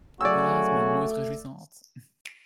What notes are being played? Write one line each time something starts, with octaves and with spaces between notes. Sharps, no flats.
C#3 F#3 A3 F#4 D5 G#5 E6